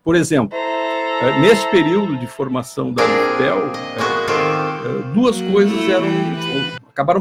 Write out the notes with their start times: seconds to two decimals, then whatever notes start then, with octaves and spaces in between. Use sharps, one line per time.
0.53 E4 A4 C5 A#5
2.98 A#2 F3 C4 D4 G#4 A#4
3.74 D#5
3.98 G#3 A#3 B3 F#4
4.28 D#3 C4 F4 G4 A4
5.27 F#3 A#3
5.63 A3 E4
6.01 E3 G4
6.36 B4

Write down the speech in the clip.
Por exemplo, uh, neste período de formação da DUFPEL, uh, duas coisas eram acabaram